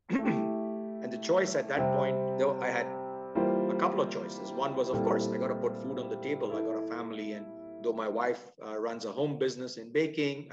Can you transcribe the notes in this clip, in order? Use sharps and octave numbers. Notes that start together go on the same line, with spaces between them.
A3 E4 G4
C3 G3 C4
E3 G3 A#3 F4 C5
A#2 G3 C4 E4 A4
E4 A4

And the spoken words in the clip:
and the choice at that point, though I had a couple of choices. One was, of course, I got to put food on the table. I got a family, and though my wife uh, runs a home business in baking,